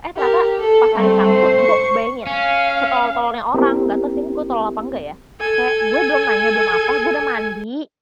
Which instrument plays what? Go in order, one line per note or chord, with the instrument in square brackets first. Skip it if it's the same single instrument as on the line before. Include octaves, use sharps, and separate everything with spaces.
[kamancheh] G4 A#4
A4
[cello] G3 [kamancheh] A3 C4
[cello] C5
[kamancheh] C#6
[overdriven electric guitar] C#4 [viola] F5
[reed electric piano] B3 C4 E4 G4 A#4
[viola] A4 G#5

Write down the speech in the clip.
Eh ternyata pas hari Sabtu, gue bayangin, setolol-tololnya orang, nggak tahu sih ini gue tolol apa enggak ya, kayak gue belum nanya, belum apa, gue udah mandi,